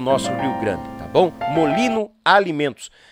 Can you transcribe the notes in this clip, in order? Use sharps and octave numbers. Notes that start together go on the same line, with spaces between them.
A2 G3 C4 C5
D5 F5
G5 A#5
F5 A5
E5 G5
E5 G5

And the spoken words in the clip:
nosso Rio Grande, tá bom? Molino Alimentos.